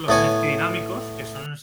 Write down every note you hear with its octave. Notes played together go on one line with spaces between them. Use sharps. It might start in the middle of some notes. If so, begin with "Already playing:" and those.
A2 B3 C#5 G#5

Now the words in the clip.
los NFT dinámicos, que son